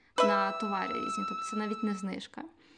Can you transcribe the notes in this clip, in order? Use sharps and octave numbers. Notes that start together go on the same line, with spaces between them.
B4 E5 E6